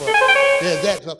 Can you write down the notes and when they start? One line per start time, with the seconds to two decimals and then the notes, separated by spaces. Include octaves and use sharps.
0.07 A4
0.14 G#5
0.21 C5
0.28 G5
0.35 C#5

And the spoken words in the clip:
up. There's that